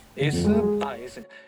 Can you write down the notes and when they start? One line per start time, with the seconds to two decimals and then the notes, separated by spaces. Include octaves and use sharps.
0.21 D3
0.33 F2
0.44 G#3